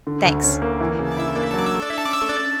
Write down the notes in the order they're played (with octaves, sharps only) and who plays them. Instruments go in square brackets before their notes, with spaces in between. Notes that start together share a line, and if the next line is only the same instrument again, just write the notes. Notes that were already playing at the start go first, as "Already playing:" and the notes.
[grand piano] D3
D2
C#4
A#3
E3
C#3
E4
A#3
F#3